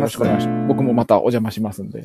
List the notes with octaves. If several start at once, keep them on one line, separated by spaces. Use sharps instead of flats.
B2 A3 D4 F4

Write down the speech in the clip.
よろしくお願いします。僕もまたお邪魔しますんで。